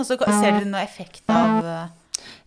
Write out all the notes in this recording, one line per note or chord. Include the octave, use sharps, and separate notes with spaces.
G#3
A3
A#3
A3